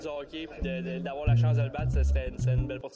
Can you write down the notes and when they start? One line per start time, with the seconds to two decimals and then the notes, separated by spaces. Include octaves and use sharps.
0.62 F3
1.27 A#2
1.79 B1
1.93 C#2
2.26 G#3
2.39 B2
2.58 D4